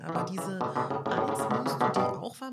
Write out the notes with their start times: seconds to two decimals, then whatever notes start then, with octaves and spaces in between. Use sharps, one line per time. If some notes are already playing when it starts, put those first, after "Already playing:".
0.09 E3
0.15 B2 D3
0.38 C#3 E3
0.61 B2 D3
0.76 B2 D3
0.90 A2 C#3
1.06 A2 C#3
1.12 B2
1.17 F#2 A2
1.28 A2 C#3
1.39 A2 C#3
1.51 B2 D3
1.66 C#3 E3
1.81 B2 D3
1.96 G2 B2